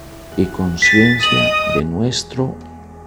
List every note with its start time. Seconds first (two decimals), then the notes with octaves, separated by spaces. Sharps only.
0.82 A6 B6 D#7
1.23 D#5 D#6 F#7